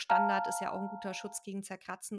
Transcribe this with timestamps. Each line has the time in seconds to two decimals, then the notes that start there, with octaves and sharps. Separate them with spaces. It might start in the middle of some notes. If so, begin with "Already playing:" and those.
0.10 F5 A5 A#5 F6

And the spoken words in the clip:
Standard, ist ja auch ein guter Schutz gegen Zerkratzen